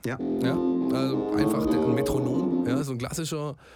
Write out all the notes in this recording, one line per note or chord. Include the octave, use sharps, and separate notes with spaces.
F1
F2
C2
G#2
A2
D#3
D#2
C#3
G1
F2
F2
F1